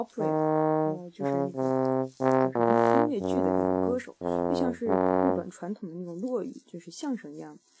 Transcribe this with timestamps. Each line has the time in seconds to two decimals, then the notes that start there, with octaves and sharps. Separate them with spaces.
0.20 D#3
1.21 C#3
1.55 C3
2.21 C3
2.55 A#2
3.21 F#2
4.22 F2
4.88 F#2